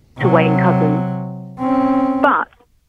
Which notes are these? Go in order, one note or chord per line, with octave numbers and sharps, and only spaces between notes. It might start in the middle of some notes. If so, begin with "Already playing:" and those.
C3 F#3
C4 C#4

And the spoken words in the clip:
to Wayne Couzens. But